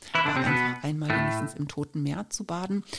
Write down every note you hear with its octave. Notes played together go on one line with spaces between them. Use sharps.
E3 E4
D3 D4
C3 C4
B2 B3
A2 A3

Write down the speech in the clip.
war einfach einmal wenigstens im Toten Meer zu baden.